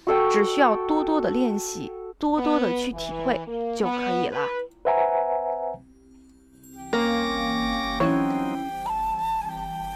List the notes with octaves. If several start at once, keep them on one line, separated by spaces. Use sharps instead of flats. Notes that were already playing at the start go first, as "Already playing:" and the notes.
F#4 A4 G5
B3
E3
A#3
B3
B4
B4 C5 E5 F#5 G#5 A#5
A#3 C#4 A#4 D6 A#6
E3 F#3 C4 C#4 D#4 E4 C#5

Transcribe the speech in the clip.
只需要多多的练习，多多的去体会就可以了。